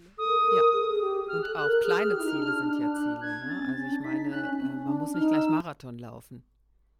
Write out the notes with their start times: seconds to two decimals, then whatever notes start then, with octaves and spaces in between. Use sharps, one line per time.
0.18 A4 D#6
0.27 A#4
0.35 A4
0.45 A#4
0.73 G#4
0.80 A4
0.89 G#4
1.01 G4
1.24 G4
1.28 G#4 F6
1.42 A4 F#6
1.56 F#6
1.64 A#4
1.79 F#6
1.83 G#4 F6
1.98 G#4
2.11 G4
2.19 E4
2.24 D#4
2.38 D4
2.93 F#6
3.21 G#6
3.43 C4
3.48 C#4 A6
3.63 C4
3.76 C#4
3.89 D4
4.03 D#4 B6
4.17 B6
4.24 D4
4.31 C#4 F#6
4.59 C4
4.68 D4
4.72 C#4
4.86 D4
5.14 D#4 F6
5.32 E6